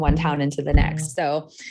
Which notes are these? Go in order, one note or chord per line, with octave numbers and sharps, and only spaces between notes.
E3
C#3
D#3